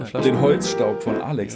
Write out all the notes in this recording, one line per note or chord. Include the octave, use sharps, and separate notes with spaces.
D#3 F3 G#3 A3 D#4 G4
A1 F3 F#3 B3
G4 A#4
A3 C4 D#4 E4 F#4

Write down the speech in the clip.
den Holzstaub von Alex.